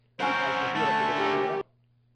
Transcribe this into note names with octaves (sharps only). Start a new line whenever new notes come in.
C4 C#4 A#4 C5 F#5
D3 A3 A5
G4 A#4